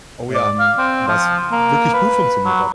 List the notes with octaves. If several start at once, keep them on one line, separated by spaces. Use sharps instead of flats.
D5
F5
C4
F3
A#3
B4
F#3